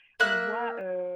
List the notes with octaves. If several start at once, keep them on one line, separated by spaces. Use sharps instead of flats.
A#3 E5 F#6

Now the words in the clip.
On voit